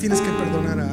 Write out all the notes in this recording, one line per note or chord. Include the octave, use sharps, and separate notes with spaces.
G#3 G4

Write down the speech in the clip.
tienes que perdonar a